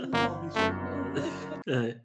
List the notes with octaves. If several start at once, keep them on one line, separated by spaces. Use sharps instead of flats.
G1 A#3
F#2 C#3 A3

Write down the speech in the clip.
het valt niet zo mee. Eh,